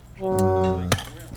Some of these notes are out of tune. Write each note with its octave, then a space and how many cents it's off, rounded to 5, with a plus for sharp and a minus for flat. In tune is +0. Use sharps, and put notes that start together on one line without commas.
F#3 +25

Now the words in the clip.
euh,